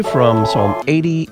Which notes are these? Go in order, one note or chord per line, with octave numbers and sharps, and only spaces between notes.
A4 C#5 E5
G#5 B5
F4 G#5 C6 D6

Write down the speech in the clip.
from Psalm 80